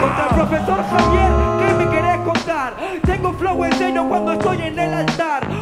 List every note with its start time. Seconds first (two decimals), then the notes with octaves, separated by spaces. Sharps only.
0.35 G3 G#3
0.91 A2 A3 A#3 F4 G#4 E5
3.53 C4
4.11 G#3
4.76 D#3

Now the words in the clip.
Contra el profesor Javier, ¿qué me querés contar? Tengo flow en serio cuando estoy en el altar.